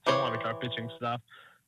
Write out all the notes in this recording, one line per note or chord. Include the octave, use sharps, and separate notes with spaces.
E3 G4 C5 C#5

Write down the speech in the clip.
qui ont, avec leur pitching staff,